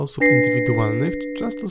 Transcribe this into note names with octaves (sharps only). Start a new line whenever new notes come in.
D4 B4 A#6 C7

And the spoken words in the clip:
osób indywidualnych, to często